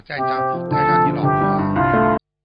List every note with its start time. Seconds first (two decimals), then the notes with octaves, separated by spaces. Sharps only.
0.18 C3 G4
0.36 C4
0.53 F3
0.70 D2 A4
0.88 F3
1.06 D3
1.23 G1 G4
1.41 G3
1.58 G2
1.76 C2 F4
1.93 A3